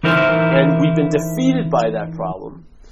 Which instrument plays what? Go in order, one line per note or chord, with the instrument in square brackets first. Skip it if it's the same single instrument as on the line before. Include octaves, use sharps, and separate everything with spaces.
[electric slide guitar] E3 D#4 E4 A#4 C5